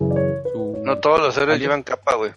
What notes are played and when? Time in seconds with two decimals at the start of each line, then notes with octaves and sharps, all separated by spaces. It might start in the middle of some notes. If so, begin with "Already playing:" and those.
Already playing: F#2 C#3 E3
0.11 D5
0.16 C#5
0.45 B4
0.59 B4
0.74 C#5
0.88 D5